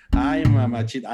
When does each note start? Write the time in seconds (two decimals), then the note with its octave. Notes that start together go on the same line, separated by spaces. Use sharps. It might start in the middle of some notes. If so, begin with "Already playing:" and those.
0.13 C#4
0.45 A2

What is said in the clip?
Ay, mamachita.